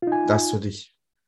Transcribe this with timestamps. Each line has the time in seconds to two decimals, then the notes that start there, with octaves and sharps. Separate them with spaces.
0.02 F4
0.07 D#4
0.12 G#5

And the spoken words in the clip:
dass du dich